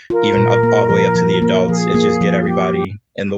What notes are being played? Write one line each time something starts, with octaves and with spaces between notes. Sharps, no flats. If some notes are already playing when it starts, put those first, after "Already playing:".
F4 A#4
A#2
A#3
F3
F3
A#3
F3 G#4
A#3
F3
G#4
A#3 G4